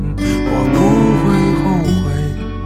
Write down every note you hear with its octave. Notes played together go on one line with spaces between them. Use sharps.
B2
C3
C#3
D3
E3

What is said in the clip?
我不会后悔。